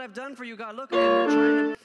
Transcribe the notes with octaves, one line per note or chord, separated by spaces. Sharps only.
A#3 F4 C#5
A3 D4 A4